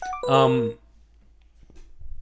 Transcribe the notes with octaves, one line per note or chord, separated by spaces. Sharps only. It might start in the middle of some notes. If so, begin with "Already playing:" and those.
F#5
D6
B4
A#4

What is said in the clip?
Um,